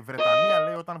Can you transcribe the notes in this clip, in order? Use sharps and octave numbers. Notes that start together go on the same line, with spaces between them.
D#5